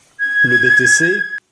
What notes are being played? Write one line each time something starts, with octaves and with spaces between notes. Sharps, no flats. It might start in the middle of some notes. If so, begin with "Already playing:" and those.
G#6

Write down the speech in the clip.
le BTC.